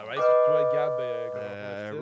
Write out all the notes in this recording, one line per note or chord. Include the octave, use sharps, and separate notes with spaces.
B4 D#5 G5 D6 F#6